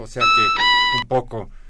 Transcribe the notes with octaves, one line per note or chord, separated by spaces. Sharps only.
E6
B5